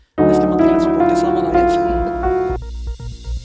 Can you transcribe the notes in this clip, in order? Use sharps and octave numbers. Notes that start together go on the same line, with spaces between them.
D2 D3 F#3 D#4
E4
F4
F#4
F4
F#4